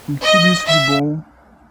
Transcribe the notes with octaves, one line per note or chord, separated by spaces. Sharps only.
D#5
E5